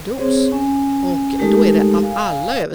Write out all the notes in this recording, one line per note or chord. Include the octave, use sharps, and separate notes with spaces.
C4 G#4 C5 C#5
C#4 G#5
G#3 A3 D#4 G4 A4 A#4
F5 G#5